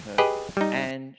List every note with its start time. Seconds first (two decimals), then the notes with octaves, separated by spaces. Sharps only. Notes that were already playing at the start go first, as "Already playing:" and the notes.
0.18 G4 G#4 B4 D#5
0.57 G3 D#4